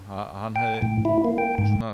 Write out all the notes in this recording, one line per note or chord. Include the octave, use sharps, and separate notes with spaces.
G5
A2
E4
A#3
G5
G#2